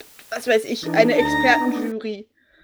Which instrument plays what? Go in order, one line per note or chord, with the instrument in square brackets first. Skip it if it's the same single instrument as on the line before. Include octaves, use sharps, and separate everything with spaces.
[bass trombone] E3 [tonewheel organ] D4 D#4
[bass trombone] D2 [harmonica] A#5
[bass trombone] B3